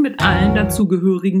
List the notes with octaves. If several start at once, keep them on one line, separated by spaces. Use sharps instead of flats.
C2 F#2 D#3 E3 F#3 F#4 A#4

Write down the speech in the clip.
mit allen dazugehörigen